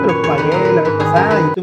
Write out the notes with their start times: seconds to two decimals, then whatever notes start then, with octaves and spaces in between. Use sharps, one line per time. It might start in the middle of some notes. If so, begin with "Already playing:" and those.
Already playing: F#2 A#2 D#3 B4
0.09 C#5
0.24 E2 C#5
0.38 D#3 B4
0.52 A#2 A#4
0.65 B4
0.85 G#2 B4
1.00 D#3 G#4
1.16 F#2 A#4
1.31 D#3 B4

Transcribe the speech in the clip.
te lo pagué la vez pasada y tú